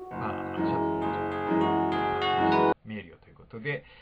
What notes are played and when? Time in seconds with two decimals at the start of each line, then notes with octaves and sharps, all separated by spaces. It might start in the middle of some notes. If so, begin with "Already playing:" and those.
Already playing: F#4
0.11 F#1
0.56 F#2 E3 G#3
1.01 F#1 G#4
1.32 G#4
1.46 F#2 E3 G#3
1.61 F#4
1.91 F#1 G#4
2.21 F#4
2.37 F#2 E3 G#3
2.52 B4